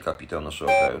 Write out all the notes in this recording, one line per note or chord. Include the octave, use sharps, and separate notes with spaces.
C#5 G5